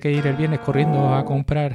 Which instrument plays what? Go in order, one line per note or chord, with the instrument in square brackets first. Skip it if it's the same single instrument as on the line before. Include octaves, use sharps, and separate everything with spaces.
[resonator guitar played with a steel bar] D3 A#3
[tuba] G#1 [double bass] A3 [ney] F#5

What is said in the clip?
que ir el viernes corriendo a comprar